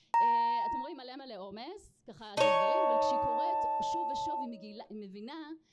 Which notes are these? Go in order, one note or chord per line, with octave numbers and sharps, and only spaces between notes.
A#5
D#4 C#5 A5